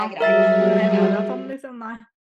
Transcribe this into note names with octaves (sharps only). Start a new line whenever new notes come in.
F#3 G3 G#4 A#4 E5 A6